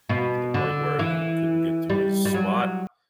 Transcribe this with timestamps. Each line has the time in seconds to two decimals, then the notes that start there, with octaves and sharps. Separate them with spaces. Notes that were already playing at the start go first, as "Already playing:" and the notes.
0.09 B2
0.54 D3
0.99 E3
1.90 G3
2.25 G3
2.34 F#3